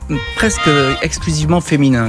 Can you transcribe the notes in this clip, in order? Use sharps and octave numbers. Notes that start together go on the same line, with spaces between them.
A#4
D#5 F5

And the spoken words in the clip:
presque exclusivement féminin.